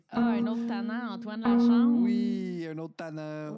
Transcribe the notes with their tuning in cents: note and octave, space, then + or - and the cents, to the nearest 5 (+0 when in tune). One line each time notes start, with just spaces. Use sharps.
A#3 +5
A#3 +30